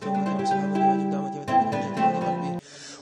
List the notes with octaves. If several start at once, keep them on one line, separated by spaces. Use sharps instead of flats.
G3 A3 C4
B3 D4
C4 E4
E4 G4
G3 G4 B4
E4 G4
B3 C4 E4
A3
G3 B3 D4
G3
F3 A3 C4
G3 B3